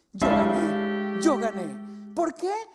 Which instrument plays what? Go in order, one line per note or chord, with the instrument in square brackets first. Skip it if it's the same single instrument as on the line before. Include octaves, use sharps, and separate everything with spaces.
[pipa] C#3 A3 E5 [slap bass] G#3 [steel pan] D4 E4 F5 [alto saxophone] G4